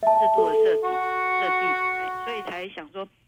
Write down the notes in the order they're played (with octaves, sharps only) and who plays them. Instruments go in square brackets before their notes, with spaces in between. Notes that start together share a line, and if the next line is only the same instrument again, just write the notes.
[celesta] E5 A5
A4
[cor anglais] F#4